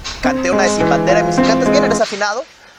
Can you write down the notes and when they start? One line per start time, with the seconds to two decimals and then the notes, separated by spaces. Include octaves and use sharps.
0.24 C4
0.52 G#3
0.80 E3
1.09 F4
1.38 C4
1.66 G#3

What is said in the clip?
Canté una de Sin Bandera y me dice, ¿cantas bien? ¿Eres afinado?